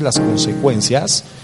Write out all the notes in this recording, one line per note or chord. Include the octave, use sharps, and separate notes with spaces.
C2 C3 D#3 F3 G#3 C#4